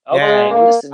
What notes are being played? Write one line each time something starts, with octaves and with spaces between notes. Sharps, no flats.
G#3
A#3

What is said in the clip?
Okay. Yeah. Well, listen.